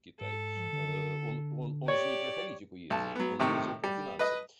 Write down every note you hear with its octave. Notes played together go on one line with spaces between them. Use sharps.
G#2 A4
D3
G4 C#5 D5
B1 A5
F#3 B3
A2 C3 D#3 C#6
G3
B4 D#5 D#6